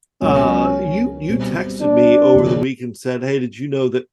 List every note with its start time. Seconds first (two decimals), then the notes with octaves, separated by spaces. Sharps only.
0.22 C#2 B2 F#3 A#3 C#4
1.28 B2 G3 C4
1.81 D4
2.34 D#2 C#3 F3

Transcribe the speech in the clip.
uh you you texted me over the week and said hey did you know that